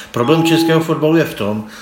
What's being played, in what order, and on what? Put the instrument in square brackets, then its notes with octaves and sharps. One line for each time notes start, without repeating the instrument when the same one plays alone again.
[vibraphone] E4 G#5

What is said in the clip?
Problém českého fotbalu je v tom,